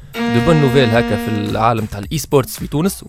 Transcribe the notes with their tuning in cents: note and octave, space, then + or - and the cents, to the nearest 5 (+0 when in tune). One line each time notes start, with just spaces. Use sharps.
A#3 +15